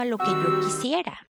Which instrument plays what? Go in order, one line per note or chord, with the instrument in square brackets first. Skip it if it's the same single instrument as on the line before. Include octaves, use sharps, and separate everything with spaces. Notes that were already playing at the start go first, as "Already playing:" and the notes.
[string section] D#3 G3 C4 [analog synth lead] F#4 [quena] E6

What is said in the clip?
a lo que yo quisiera.